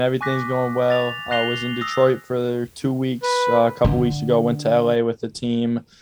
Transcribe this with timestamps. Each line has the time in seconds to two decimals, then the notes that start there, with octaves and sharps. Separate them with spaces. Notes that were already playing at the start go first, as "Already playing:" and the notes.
0.21 G#5 C#6 D6 F#6 A#6 B6
0.90 A6 F7
1.31 F#6 A#6 C7 F7 G7
1.81 D#6 E6 A#6
3.23 B4
3.85 D3